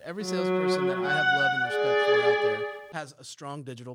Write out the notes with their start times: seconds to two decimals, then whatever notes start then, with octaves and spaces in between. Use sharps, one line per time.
0.24 F#3
1.06 F#5
1.67 G#4 D5